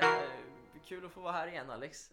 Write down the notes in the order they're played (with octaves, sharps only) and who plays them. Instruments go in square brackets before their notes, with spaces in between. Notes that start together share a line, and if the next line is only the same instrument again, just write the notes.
[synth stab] E3 F#4 A#4 C7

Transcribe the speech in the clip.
Eh, Kul att få vara här igen Alex.